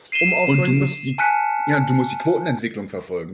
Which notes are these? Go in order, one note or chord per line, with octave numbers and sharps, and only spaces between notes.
C7 D#7 E7 G7
G#5 A5 F6 F#6 B6 C#7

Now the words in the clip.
um auch und du musst die, Ja, du musst die Quotenentwicklung verfolgen.